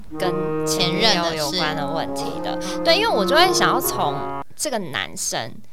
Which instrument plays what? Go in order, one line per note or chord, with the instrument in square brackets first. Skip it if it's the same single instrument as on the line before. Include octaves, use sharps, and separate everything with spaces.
[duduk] D#3 [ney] D#4
[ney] F4
D#4
[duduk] F#3 [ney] C#4
[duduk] B2
C#3
D#3
[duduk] F3 [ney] D#4
[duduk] F#3
F3
[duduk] F#3 [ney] F4
[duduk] C#3
D#3
[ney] D#4
F4
[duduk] C#3 [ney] F#4
[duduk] B2
[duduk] C#3 [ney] F#4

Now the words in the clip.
跟前任的有关的问题的。对，因为我就会想要从这个男生